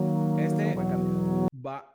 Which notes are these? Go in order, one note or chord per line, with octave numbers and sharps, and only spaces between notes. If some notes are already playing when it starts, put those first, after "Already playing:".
Already playing: D#3 F#3 A#3
E2 B2 F#3